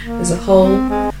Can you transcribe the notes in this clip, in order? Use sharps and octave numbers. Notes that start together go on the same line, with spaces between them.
A#3
C4
G#3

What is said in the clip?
as a whole.